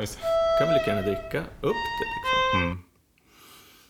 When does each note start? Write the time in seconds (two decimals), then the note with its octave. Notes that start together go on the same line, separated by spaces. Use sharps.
0.22 E5
1.72 A#5
2.25 C5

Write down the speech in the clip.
just. Kan vi lika gärna dricka upp det liksom. Mm.